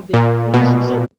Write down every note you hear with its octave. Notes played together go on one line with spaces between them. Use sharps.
A#2
B2